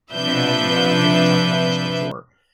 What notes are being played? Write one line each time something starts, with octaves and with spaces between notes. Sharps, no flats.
C3 F3 D4 B4 E5 G6